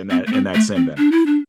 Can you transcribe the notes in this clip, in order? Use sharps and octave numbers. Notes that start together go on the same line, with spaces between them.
C4
A3
C4
A3
C4
D4
E4
D4